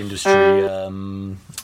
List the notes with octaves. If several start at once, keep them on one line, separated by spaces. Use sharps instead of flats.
G3